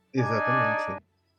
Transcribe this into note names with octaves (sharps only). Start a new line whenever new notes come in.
D4 D#4 D5 G#5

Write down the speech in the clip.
Exatamente, sim.